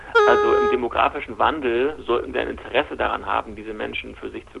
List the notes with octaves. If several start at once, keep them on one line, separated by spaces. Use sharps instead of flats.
A#4
G#4